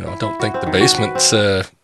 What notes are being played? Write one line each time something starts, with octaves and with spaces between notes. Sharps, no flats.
E4
E4
F#4
C4
D#3
F#4
B4
C4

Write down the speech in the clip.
know, don't think the basement's uh,